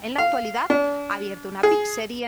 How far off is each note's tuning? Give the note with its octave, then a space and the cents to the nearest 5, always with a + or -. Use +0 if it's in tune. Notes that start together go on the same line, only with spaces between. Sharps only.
F5 -15
D4 -40
G#4 +10